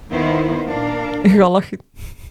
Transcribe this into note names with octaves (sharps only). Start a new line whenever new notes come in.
D#2 D#3 B3 D#4 E4 C5
A#2 D4 A#4 F5